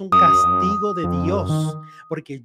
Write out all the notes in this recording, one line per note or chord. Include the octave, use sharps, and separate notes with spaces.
F#2 D#6
F2
F#2
F2
F#2
F2
F2
F#2
D#3